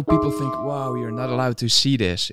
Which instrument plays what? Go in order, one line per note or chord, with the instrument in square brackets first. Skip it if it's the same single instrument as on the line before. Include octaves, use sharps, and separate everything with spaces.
[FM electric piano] D#4 G#4 E5 C6 D6